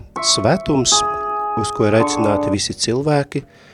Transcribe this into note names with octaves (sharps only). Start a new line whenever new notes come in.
E5 C#6
G#4
D3 C#6